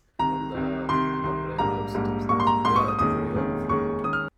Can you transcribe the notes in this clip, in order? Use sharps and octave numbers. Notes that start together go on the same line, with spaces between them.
C2 C3 D#3 A#5
C2 C3 D#3
C2 C3 D#3 C6
C2 C3 D#3
A#1 G#2 G3 A#3 A#5
A#1 G#2 G3 A#3
A#1 G#2 G3 A#3 C#6
C6
A#5
A#1 G#2 G3 A#3 C6
C#6
D#6
F1 D#2 D#3 G#3 C#4 D#6
F1 D#2 D#3 G#3 C#4
F1 D#2 D#3 G#3 C#4 C#6
D#3 G#3 C#4 D#6
F6